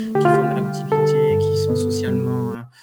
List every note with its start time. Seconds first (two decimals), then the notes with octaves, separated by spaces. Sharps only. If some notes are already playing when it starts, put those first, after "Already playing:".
Already playing: A3
0.15 D3 G4
0.25 F4
0.34 G4
0.54 G3
0.92 D3 A4
1.30 G2
1.70 B3
2.08 G3